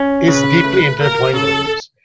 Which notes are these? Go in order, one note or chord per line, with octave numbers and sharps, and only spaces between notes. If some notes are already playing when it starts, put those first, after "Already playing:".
Already playing: C#4
C#3 B4
A3
A#3 A#4
C#3 A4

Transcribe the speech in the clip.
is deeply intertwined in this.